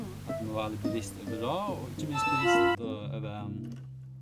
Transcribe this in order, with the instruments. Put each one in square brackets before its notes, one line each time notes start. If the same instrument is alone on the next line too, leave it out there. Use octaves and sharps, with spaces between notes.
[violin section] A5 E6
[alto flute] F4 [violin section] B5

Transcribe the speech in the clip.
At du må være litt bevisst over det, og ikke minst bevisst over